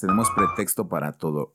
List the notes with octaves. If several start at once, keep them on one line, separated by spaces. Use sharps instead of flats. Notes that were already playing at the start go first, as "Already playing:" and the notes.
D#6
C#6
D6